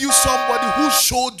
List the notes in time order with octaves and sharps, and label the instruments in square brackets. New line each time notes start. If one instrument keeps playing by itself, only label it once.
[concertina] C#5 D#5 G5 D#6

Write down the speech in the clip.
you somebody who showed